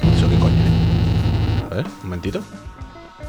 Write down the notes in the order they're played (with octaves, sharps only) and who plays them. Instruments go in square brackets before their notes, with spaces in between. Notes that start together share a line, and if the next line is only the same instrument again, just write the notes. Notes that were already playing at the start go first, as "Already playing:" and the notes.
[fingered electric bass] G#1 E2 A#2 E3